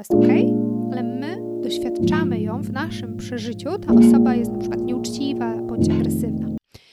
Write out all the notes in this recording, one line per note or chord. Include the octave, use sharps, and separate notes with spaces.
A#2 G#3 D4 F4
A#1 G#2 F3
A#1 A#2 G#3
F1 F2 D#3